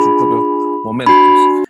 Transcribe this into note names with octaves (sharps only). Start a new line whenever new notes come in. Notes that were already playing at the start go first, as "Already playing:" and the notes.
Already playing: D4 F4 G#4 B5
D4 F#4 B5